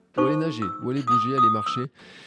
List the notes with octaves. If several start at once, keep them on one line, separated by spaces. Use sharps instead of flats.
D#4 A4 C5 C#6
E6
D#6
D#6
E6